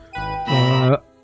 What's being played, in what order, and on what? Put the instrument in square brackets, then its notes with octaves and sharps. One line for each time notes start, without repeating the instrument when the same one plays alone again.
[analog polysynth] G#1 B4 D#7 [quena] G5
[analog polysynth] A#2 E7 [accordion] F3 C4 A#5 [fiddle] B5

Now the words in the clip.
呃，